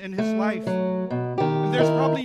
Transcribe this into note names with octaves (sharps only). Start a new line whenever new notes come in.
A3
F#3
B2
D#3 G4
D#3 E4 A#4